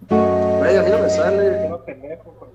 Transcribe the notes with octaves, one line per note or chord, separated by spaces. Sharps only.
F#2 A3 F#4 D#5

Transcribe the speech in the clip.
Güey, a mí no me sale.